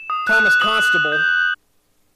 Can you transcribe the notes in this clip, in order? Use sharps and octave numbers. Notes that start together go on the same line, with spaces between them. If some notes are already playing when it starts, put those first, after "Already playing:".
Already playing: E7
D#6
F#6
F#6
D#6 F#7
D#6
D#6
G6
G6